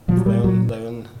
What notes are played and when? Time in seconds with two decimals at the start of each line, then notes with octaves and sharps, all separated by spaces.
0.08 A#2 F3
0.17 F#3
0.26 A#2 G3
0.44 A#2 F#3